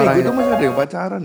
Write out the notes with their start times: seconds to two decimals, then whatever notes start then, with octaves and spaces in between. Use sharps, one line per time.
0.03 C5 D#5
0.25 C5 D#5
0.39 C#5 F5
0.52 F5 G#5